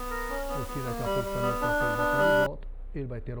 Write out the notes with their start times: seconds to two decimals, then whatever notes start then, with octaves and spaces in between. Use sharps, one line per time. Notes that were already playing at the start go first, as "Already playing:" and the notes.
Already playing: B3
0.11 A#4
0.30 C#4
0.49 B3
0.68 B3
0.86 A#3
1.05 G3
1.24 G3
1.42 B3
1.61 D4
1.79 B3
1.98 D4
2.18 G3